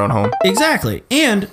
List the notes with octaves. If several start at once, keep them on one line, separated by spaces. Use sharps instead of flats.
B4
G5
E5
A#4
A5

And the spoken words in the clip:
own home. Exactly. And